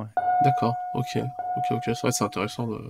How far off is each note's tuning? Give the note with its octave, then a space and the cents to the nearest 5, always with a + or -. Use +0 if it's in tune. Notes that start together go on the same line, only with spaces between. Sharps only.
F#5 -35
F#5 -35